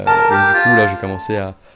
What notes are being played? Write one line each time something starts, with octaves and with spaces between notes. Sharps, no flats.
A#4 A5
G4
F4